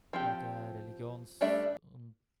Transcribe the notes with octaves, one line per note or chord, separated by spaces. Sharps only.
F3 C4 G4
G3 A3 D4 D5 E5